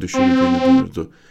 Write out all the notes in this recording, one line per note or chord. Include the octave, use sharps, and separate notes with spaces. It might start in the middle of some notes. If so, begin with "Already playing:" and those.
C4